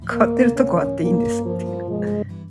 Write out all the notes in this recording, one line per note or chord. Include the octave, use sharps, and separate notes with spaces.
A#3
C#4
A#3
F3
G#3